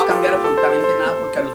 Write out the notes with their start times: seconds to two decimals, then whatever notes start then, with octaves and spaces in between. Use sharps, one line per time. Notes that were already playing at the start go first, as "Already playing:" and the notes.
Already playing: G4 A4 B4
0.09 F4
0.26 G4
0.44 A4
0.58 C5
0.71 C5
0.84 C5